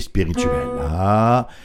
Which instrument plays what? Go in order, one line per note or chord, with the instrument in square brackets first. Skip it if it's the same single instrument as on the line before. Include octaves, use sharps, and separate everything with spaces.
[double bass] B3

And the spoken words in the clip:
spirituelle. Ah,